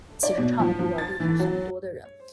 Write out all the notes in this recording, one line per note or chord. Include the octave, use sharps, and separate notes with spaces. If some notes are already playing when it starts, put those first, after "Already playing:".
D5
B2
F3
F3
A6
E3
F#3